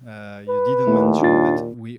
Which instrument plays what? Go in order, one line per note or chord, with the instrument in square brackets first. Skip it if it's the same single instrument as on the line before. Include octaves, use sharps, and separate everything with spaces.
[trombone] B4
[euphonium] D#2 [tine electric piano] A3 E4
[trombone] A#2 [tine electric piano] D4 F4 A6